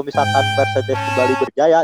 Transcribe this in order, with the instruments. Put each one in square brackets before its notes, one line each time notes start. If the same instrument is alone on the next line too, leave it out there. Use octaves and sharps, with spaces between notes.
[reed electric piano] G#2 [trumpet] G5
[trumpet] C#4 [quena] A5